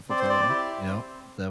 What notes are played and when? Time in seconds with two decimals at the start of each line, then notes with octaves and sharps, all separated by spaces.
0.10 C4 D5
0.20 C5
0.29 D5
0.49 E4 G4
0.88 C4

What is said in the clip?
å fortelle om det? Ja, det